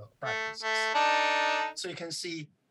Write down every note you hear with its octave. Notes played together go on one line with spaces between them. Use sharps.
A3
A3
D4 D#4 A4